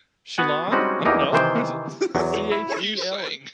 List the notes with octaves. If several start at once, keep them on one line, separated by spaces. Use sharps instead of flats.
B3 F#4 F#5 G#5
G3 G#3 C4 C#4 D#4 F#4
E2 E3 A#3 D#4 G4 A#4
C3 D#3 E3 C5 G5
E2 F#3
E4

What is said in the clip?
Shalon? I don't know. C H What are you E L saying?